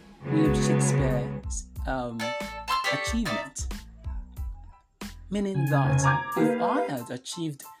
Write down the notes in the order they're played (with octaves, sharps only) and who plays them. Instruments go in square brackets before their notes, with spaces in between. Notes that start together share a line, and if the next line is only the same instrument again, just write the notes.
[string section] C#3 F#3 G#3 B3
[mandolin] A4 D5
A5 C6 E6 F6
G4 A4 C#5 D5
D#4 D5 E5 D6
[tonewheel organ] C#3 G#5
[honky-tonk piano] F1
A#5 D6 G#6
[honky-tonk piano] A#3 D#4 G4 [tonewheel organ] B4 F5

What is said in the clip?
william shakespeare's um, achievement. Meaning that if I had achieved